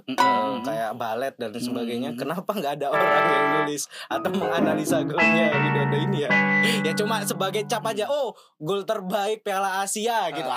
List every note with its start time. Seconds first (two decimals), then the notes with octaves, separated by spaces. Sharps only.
0.18 F#5 B5
2.93 G3 E4 A4 D5
4.11 E4 D#6
4.26 F#3
4.41 G#4 C5 F#5
4.58 F3 G#3 C4 D4 D#4 F4
4.87 C#3 E3
5.17 A3 E4 B4 E5 G#5
5.52 C#3 G3 A3 F#4 A4 A#4
6.29 D3 G3 B4 C#5 G#5